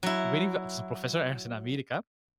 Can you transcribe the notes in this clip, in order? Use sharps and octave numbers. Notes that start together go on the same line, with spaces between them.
F#3 E4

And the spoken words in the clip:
ik weet niet, het is een professor ergens in Amerika.